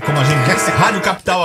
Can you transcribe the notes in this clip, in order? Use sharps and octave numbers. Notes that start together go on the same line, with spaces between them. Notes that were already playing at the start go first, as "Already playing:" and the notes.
D2 A2 D#3 G#3